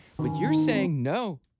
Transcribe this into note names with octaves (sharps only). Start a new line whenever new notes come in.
D#3 C#4
D#3 D#4
D#3 C4